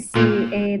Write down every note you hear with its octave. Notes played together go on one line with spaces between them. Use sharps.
A#2